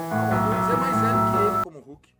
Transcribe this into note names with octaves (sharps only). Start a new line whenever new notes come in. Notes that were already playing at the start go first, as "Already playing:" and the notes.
Already playing: E3
A2 F#5
B1 E5
B1 E5
E3
A2
B1
G#1